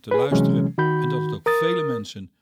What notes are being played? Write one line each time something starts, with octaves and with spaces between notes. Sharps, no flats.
G#4 B4
C3 E3 F#3 G#3 C#4
D#3 F#4 B5 G6
A#4 D#6 A6